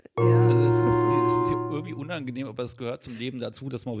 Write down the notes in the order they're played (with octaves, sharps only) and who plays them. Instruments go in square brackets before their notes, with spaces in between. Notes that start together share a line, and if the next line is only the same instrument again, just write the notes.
[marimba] A#2 [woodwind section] F#3 D#4 F4